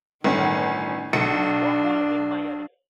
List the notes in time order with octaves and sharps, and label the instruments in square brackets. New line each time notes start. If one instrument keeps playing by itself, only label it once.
[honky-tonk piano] G1 C#4 [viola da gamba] A2 D#3
[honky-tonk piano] B1 C#7 [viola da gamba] D4